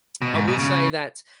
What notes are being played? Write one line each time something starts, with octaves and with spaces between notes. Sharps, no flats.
B2
G#2
B2
C#3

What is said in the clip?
I will say that